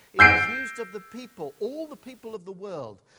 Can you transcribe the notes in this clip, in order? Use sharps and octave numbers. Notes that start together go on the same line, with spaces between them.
E6 G6 C7 D7